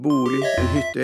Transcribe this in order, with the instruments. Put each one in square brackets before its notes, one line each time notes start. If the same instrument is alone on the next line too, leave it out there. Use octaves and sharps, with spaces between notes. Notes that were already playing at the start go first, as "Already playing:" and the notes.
[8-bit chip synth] C6
G4
C#5 D#5 E5
F2 F4
E5 B6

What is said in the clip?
bolig, en hytte